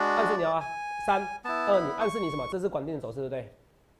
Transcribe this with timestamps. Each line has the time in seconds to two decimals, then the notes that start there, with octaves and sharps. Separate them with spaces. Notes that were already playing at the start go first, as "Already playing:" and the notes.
Already playing: G#3 D4 F#4 D5
0.61 G#5
1.44 B3 E4 A5
1.73 B5
2.00 C#6